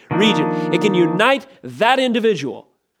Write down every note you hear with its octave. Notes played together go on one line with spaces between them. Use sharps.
D#3 F3 A#3 D4 D#4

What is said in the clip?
region. It can unite that individual